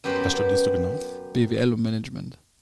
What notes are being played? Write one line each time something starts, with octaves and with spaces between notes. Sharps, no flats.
F#2 B3 G4 B4 C5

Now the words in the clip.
Was studierst du genau? BWL und Management.